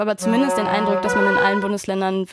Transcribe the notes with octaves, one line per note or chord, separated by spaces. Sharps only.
F#3
B4